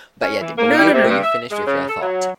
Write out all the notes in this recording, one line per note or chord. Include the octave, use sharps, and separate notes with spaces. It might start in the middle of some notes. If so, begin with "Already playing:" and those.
C#4
E3
A#3
G3
C3
G2
E5
G#3
C#3
A4
F#3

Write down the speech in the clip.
But yeah, were, no, you, no, no. were you finished with your thought?